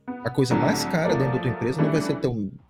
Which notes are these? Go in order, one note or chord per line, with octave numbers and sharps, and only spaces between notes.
B3
C2 A2 D3 F#3
F3 F#3 A3 A#4 D5
E3 G3 A3 C#4 D4 E4